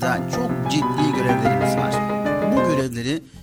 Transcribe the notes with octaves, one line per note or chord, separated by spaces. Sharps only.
F3 F5
C3
F3
C3
G3 G#5
B2 B5
B2 G#5
G3
C3 G5
C3 F5
G#3 F5
G#3
G#3 D#5
G#3
D3 D5
G#3
B2 C5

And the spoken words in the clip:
da çok ciddi görevlerimiz var. Bu görevleri